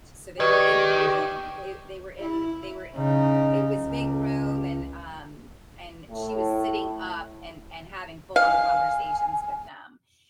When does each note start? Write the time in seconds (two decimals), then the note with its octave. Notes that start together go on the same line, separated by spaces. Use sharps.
0.40 D#3 G4 B4 D5 D#5 C#6 G#6
2.20 E4
2.95 C#3 D#4
3.78 C#2
6.11 A2
8.36 F5 G#5